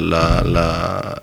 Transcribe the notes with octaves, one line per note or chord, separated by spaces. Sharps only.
D3
B2
D3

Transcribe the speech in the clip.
la, la-